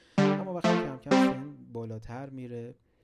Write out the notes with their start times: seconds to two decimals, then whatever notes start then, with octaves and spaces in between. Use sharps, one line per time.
0.18 D3 G3
0.64 F3 A3
1.11 G3 C4